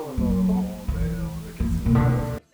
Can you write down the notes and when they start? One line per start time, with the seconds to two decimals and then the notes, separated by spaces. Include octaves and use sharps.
0.18 F#3
0.88 E3
1.60 E3
1.86 B2
1.95 D3